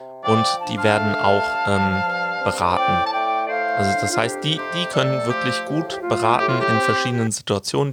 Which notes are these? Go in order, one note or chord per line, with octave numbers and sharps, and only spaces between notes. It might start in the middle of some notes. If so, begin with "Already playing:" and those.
Already playing: C3
F3 D5 G5
D4 A5
F5 A5
A3
G2
F3
G2
C4
A2 D5 G5
A5
A3 D5 G5
D5
A2 C5 F5
D4
F4
F2 G4
C3 G4 C5
A3 A4 D5
F3 G4 C5
A2 G4
G4
A3 F4
A2 G4
F4
G4
C4
G4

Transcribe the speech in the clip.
und die werden auch ähm, beraten. Also das heißt, die, die können wirklich gut beraten in verschiedenen Situationen.